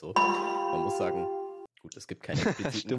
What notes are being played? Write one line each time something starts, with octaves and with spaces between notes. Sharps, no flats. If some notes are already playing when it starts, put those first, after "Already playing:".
F4 G4 B5